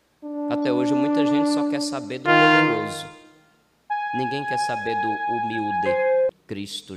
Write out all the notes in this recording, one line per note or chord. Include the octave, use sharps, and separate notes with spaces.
D4
D#3 F4
G#5
C5